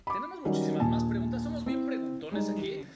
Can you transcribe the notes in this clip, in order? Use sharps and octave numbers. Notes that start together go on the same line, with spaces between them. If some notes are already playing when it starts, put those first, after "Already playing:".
B5 D6
D#3 F#3 G3 C#4
A#1 D#2 A#2 G#5 A5
C4 E4
G3 G#3 D#4
G4